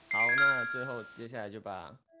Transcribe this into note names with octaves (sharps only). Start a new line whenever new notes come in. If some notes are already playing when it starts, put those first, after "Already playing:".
C7
D7
G#6
F6